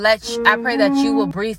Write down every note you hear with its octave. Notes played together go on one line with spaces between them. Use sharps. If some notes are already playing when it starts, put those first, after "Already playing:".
A#3
C#4